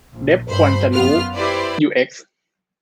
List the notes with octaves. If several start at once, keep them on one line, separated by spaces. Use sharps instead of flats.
A#1
G2 C5 B5
F#2 B3 F4 F6
E4 G4 B4 C5 D5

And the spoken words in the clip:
เดฟควรจะรู้ UX